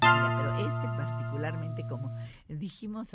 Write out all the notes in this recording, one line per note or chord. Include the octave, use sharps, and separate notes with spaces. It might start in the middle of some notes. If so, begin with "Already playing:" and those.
A#2 E5 A5 C6 D#6 F6